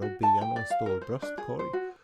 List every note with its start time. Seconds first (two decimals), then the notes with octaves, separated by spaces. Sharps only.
0.02 F#4
0.23 A5
0.41 G5
0.56 D5
0.70 F5
0.86 A#4
1.01 C5
1.22 D4
1.38 G#4
1.59 C5
1.73 F#4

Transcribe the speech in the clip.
och ben och en stor bröstkorg.